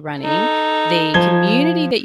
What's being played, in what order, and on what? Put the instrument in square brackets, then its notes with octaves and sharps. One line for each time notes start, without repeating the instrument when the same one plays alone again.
[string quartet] D#4 A4
[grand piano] F3 G#6 G7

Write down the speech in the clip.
running, the community that